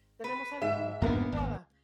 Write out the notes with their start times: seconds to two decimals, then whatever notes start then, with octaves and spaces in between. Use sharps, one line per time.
0.24 B4
0.62 G#2 E5
1.02 F2 G#2 A#3 B3 D4
1.32 G#1